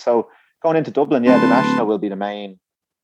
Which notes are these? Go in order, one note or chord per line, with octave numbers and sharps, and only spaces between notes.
D1 C4 B4 A5 C6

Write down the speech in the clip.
So going into Dublin, yeah, the national will be the main